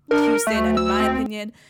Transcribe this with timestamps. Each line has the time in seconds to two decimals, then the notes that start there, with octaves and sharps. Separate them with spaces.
0.11 D4 A#4
0.47 D2 A3
0.77 E6
1.00 C4